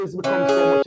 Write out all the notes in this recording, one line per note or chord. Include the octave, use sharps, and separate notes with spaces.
E3 C#4
G#4